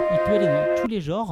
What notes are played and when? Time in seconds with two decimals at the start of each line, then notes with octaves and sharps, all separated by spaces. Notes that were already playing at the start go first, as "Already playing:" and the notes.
Already playing: F4 D#5
0.10 C5
0.38 F4
0.67 F4